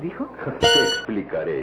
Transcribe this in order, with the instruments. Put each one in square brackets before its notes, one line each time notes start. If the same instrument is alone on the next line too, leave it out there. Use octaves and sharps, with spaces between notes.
[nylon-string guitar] A#4 F5 [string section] F#6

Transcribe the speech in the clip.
dijo? Te explicaré,